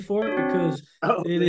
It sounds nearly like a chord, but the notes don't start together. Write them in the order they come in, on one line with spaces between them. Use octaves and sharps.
C#5 D4 F#4 C4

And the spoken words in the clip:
for it because oh, it man.